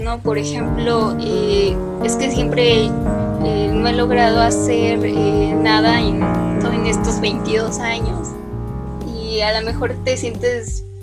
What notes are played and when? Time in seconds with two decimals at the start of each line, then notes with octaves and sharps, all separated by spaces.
0.25 D3
0.61 D#2
0.95 A#3
1.31 F#3
1.65 F#3
2.01 A#3
2.36 D3
2.71 A#3
3.06 G#2
3.41 D#3
3.76 G#3
4.10 G#3
4.46 G#2
4.81 G#3
5.16 D#3
5.51 D#3
5.86 A#1
6.21 A#1
6.56 G#3
6.91 G#3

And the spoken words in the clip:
¿no? Por ejemplo, eh, es que siempre eh, no he logrado hacer eh, nada en, en estos 22 años y a lo mejor te sientes